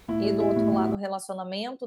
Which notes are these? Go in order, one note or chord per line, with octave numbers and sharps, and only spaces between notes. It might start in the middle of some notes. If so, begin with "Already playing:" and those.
A2 E4
G3
G3 E4
A2
A2 F#4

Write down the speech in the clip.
e do outro lado relacionamento.